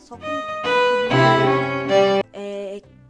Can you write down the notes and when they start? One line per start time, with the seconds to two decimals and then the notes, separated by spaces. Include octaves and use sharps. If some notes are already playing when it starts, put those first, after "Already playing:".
0.22 D#5
0.64 B4
1.10 C3 E4 G4
1.47 C#4
1.88 G3 D5